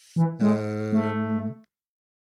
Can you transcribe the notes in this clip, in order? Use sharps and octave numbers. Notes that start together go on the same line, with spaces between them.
E3
G#3
A3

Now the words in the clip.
euh,